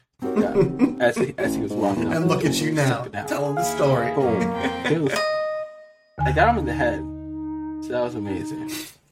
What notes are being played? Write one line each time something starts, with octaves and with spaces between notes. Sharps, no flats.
C4 D#4 F#4 G4 A#4 C#5
A1
G#2
G2
E2
F#3
F#1
A#2
C#3
G#4
D#2 E4 F5
F#2 A#2 A#3 C#4
F2 C4 G5
D#5
D#2 D3 G#5
D#4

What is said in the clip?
Yeah, as he, as he was walking out, And look door, at you now, out. telling the story. Boom. It was, I got him in the head. So that was amazing.